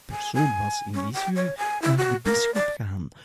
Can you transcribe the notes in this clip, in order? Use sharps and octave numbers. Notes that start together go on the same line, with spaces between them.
G#5
G#5
C#4
G5
C#5
G#5
E4
F#4
A#4
D5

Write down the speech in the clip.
persoon was in Lisieux, naar de bisschop gaan